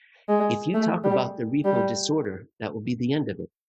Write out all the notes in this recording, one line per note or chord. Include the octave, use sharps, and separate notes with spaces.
G#3
A3
G3
G3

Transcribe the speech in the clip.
If you talk about the repo disorder, that will be the end of it.